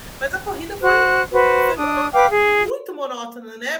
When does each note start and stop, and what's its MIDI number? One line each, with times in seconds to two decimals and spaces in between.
0.82 1.22 66
0.82 1.22 72
0.82 1.22 90
1.33 1.71 66
1.33 1.71 71
1.33 1.71 72
1.77 2.07 62
1.77 2.07 87
2.13 2.26 71
2.13 2.26 77
2.13 2.26 79
2.13 2.26 86
2.30 2.62 68